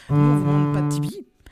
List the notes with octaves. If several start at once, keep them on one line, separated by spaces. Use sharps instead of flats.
D3
D3